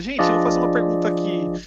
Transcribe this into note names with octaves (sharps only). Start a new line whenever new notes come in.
F3 D4 F4 G#4 D5 D#5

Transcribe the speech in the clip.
Gente, eu vou fazer uma pergunta aqui.